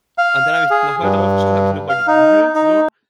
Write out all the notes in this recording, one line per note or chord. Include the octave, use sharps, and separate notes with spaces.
F5
G#4
G2
F5
D#4
D#4